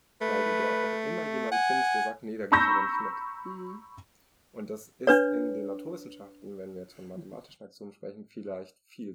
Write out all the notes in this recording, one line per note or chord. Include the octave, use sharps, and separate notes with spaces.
A3 B4
F#5 G#5
A#5 B5 C#6 E6 G6 A#6
D4 B4 C#5